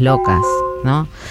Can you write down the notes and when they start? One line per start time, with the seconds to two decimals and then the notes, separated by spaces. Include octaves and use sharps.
0.07 F#4 G5
0.25 C6
0.43 C5 C6